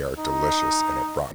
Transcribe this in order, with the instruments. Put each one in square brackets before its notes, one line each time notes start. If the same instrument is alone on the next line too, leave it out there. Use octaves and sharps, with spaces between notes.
[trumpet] D#4